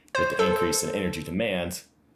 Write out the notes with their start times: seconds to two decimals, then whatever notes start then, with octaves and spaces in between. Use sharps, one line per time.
0.15 C5
0.39 A4